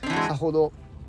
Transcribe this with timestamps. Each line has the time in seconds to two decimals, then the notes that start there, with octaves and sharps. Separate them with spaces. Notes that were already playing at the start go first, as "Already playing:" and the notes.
0.03 C4
0.06 D4
0.10 E3
0.13 F#4
0.16 G#3